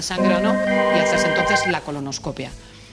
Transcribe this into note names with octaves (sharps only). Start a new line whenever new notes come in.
G3 B3 C5 D#5
G4 A#4 B4 G5 C6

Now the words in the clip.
sangre o no y hacerse entonces la colonoscopia.